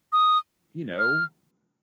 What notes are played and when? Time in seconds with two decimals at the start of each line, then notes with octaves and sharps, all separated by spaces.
0.13 D#6
0.99 F6